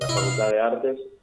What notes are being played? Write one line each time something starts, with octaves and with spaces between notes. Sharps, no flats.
D#5
E4
F5